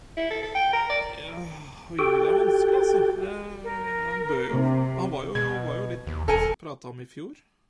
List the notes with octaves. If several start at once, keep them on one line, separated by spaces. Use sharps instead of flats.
E4
A4
A4
G5
A#4
D5
F#4 G4 A4 G5
A#4
C3
B2 G#6
D#2
E1 A4 A#4 G#5